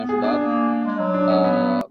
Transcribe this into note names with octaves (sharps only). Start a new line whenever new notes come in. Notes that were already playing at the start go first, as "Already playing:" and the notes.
Already playing: B3
G#4
D4
A#3
A#3
G#3
F#3
D4
C#4
B3
F#3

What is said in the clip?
ajudado. Uh,